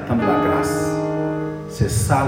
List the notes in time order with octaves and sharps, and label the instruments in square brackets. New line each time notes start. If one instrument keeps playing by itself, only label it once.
[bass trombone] D#3 [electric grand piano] D4 G#4